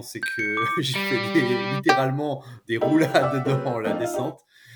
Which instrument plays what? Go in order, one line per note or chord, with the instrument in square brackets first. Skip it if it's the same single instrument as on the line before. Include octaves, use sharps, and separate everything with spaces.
[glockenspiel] G6
C#7
D6
[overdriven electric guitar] G3
[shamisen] G4
[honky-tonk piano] A3 A#3 D#4 E4 G4
D5 E5 F#5 G5 E6
F#3 A3 C4 C#4 G#4 B4
F3 A3 A#3 C4 D4 D#4
D#4 F4
D#4 G4